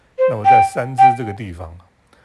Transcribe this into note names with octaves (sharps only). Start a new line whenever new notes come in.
C5
G5
G5